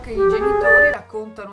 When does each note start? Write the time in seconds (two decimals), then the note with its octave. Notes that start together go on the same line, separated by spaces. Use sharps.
0.16 G4
0.31 A4
0.39 G#4
0.63 D5